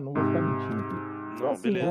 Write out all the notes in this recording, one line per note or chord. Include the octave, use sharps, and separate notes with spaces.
G#2 C3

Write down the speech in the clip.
Não vou ficar mentindo aqui. Não, então, assim, beleza.